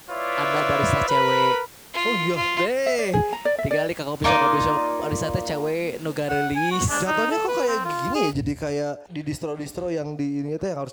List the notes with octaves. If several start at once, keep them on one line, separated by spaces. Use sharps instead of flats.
E4 F4 B4 C#5 D5 E5
A#4 B4 B5
F4
F4
E5
D5
G#4
A#5
D5
E5
D5
A#3 D#4 F4 D5
F#5
G#5
F#4
D4
D#4
A4
B4
C4
F4
G#4